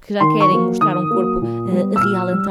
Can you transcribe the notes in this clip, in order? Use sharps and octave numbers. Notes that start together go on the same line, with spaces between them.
D#3 C6
C#6
F#3 A#3
D#3 D#6
F#3 A#3
A#2
G3 B3
E6
A#2 F6
G3